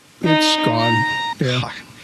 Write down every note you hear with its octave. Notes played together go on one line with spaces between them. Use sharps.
D#4
A#5